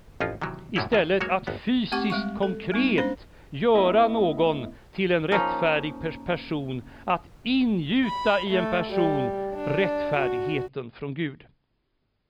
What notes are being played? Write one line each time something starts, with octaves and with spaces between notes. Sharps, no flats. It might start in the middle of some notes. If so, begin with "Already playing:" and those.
A1 F2 F3 C#4 D#4 F4
C3 D#3 E3 F#3
F#2 A2 F#3 G3 C#4 E4
E2 D#3 F4
F#3 G#3 A#3 F#4 C#5
G#1 E2 B3
A3 C4 G4 F#5 C#6 D6
G3 G#3 F5 C#6
A4
G3 B3 D#4
G#3 C#4 D4 C5
A3 B3 C4 E4 D#5 E5
F3 A#3 C#4 D#4
B5
A3
G3
D4
F#4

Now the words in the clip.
istället att fysiskt konkret göra någon till en rättfärdig person, att ingjuta i en person rättfärdigheten från Gud.